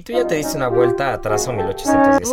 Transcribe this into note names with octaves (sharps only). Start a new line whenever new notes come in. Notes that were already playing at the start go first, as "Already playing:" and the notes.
B2 G3 C4 D#4 F4
C#4 D#4
F4 G4
C#2 C#3 F3 A#3 F#4 G#4
G4 A4
C#4 D#4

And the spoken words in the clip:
tú ya te diste una vuelta a Trazo 1810